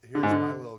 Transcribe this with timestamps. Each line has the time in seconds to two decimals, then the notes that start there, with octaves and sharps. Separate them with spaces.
0.15 D3
0.23 G#2
0.31 D3